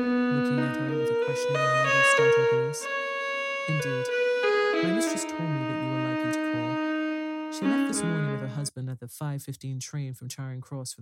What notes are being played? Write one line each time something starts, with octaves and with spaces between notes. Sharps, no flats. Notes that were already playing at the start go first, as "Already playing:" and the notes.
Already playing: B3
D#4
A#4
B4
D#5
C#5
A#4
C#5
B4
B4
G#4
E4
D#4
C#4
G#3